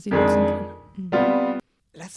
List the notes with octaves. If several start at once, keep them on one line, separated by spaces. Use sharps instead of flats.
F2 D#3 G#3 D4 G#4
C3 G3 B3 F4